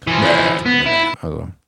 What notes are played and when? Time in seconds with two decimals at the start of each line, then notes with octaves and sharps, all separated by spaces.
0.07 E3 F3
0.66 B3
0.86 E4